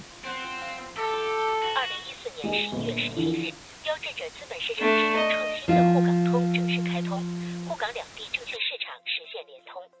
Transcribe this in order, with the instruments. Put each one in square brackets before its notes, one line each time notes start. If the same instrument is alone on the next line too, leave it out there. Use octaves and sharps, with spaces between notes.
[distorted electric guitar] C4 [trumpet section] C5 F#5
[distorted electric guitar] G4 [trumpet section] A4
[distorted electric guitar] F#4
[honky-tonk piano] G#3 G#4 D#5
G1 A#2
D3 E3 F3
[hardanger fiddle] A3 D4
D#5
[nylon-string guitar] F3 F4